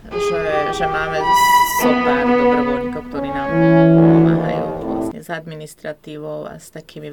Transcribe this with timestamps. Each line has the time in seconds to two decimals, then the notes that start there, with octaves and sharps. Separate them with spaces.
0.12 G#4
0.51 G4
0.89 G4
1.21 B5
1.79 B3
2.24 B3
3.14 C#4
3.49 E3
3.94 D2
4.34 D#2
4.80 A2 C3 D5